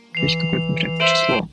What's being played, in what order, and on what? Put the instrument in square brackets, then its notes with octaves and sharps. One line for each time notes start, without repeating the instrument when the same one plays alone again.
[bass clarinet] E3 [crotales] C7 F7
[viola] C5 [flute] E5 [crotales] D7 F#7